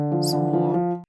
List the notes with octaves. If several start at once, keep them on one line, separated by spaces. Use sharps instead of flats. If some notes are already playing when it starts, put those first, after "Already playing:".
Already playing: D3
F3
D3
F3
F3